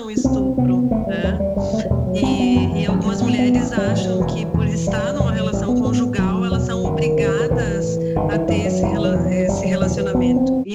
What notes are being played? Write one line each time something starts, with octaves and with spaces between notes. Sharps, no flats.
B3
C2 C4
C3 B3
E1 A3
G3
D#2 F#3
G3
F#1 G3
A3
F#3
E2 B2 G3
F#3
G1 C4
B3
F#2 E3
E3
A1 F#3
G3
A2 B3
B3
A1
G3
A2 E3
F#3
E1 E3
E2 B2 E3
E1 G3
E2 C3 F#3
A1 G3
B3
A2 B3
E1 F#3
E2 B2 F#3
F#1 D#3
E2 C3
D#3
B1 E3
A2
G1 D#3
E3
F#2 E3
F#3
F#1 E3
F#3
E2 B2
F#3
F#1 G3
F#3
E2 B2 F#3
E3
F#1 B3
C4